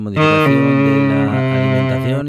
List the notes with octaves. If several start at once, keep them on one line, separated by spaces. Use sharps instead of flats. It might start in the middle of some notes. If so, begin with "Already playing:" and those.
D#3
C#3
C3